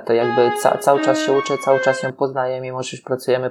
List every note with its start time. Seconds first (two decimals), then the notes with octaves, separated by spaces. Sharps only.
0.19 G#4
0.94 D#4
1.35 C#6
1.71 C5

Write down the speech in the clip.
To jakby ca, cały czas się uczę, cały czas ją poznaję, mimo że już pracujemy